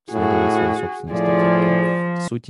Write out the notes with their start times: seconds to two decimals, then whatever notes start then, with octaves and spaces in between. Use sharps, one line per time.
0.12 A2 F#4 G#4
1.11 A2 F3 G#4 D5